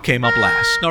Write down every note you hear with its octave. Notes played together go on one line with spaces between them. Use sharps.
A#4